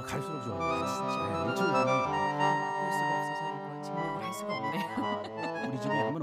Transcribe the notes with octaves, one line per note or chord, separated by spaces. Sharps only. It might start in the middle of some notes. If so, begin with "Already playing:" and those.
Already playing: C3 E6
G3
C3
E3
C3 D6
D#6
G3 E6
C3
D#6
E3
C3 E6
F6
G3
F6
C3
E6
G3 D6
D3
A#5
D3
G3 A#5
G3
D3
D3
G3
G3
D3
D3
G3
E3 B5
A2
C#6
G#3
A2 C6
E3 B5
A#5
A2 B5
G#3 B5
A2
E3 A5
A2 G#5
G#3
A2 A#5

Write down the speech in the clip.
갈수록 좋아져요. 아, 진짜요? 네, 일치월장입니다. 아, 이거 맛볼 수가 없어서 이걸 증명을 할 수가 없네요. 아 우리 집에 한번